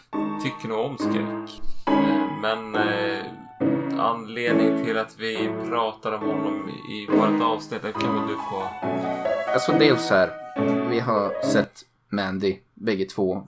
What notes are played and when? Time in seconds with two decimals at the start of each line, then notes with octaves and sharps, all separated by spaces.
0.13 D#3 G#3 D#4 A5 C#6
1.00 A2 G#3 D#4
1.87 D#3 G#3 C#4 G#5 B5
2.74 A2 F#3 B3 D#4 F#5 A5
3.60 C#3 E3 B3 D#4
4.47 E3 A3 C#4
5.35 A2 F#3 A3
6.21 D#3 A3 C#4 A5 C#6
7.08 D#3 G#3 B3 D#4
7.95 A2 G#3 C#4 B5 D#6
8.09 B5
8.17 A5 C#6
8.38 G#5 B5
8.60 F#5 A5
8.82 B2 F#3 A3 C#4 E5 G#5
9.03 D#5 F#5
9.25 C#5 E5
9.47 D#5 F#5
9.68 E3 B3 D#4 D#5 F#5
10.56 B2 A3 C#4
11.08 A4
11.16 B4
11.25 C#5
11.34 D#5
11.43 C#3 G#3 D#4 C#5 E5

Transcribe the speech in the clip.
tycker nog om skräck. Eh, men eh, anledningen till att vi pratar om honom i vårt avsnitt, det kan väl du få Alltså dels så här, vi har sett Mandy bägge två.